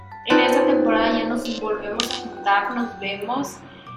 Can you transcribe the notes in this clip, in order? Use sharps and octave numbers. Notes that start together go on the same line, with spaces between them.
C4 D#4 F4 B4 D5 A5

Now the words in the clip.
en esta temporada ya nos volvemos a juntar, nos vemos